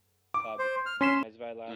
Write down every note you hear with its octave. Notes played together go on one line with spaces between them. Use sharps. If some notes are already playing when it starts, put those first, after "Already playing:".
D6
C5
F6
C#4 C6 B6 E7